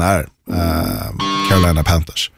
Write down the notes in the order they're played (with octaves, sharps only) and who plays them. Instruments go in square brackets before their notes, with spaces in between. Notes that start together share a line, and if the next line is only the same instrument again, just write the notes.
[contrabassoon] E1
[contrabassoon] G2 [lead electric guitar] D#3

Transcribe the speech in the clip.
är Carolina Panthers.